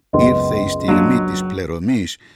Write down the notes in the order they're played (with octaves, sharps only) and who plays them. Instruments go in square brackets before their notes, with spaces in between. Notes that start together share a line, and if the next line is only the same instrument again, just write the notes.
[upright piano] F#1 C#2 B3 [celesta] D#5 C6
[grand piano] F#3 [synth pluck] A#3 D4 D#7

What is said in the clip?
ήρθε η στιγμή της πλερωμής